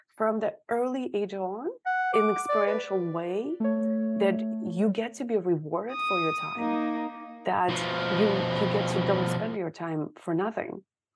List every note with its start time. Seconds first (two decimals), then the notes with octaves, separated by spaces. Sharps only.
1.86 F#5
2.13 D6
2.49 D5
2.67 B4
3.60 A3 C#5
5.92 D#6
6.56 A#3 D#4
7.69 B2 F3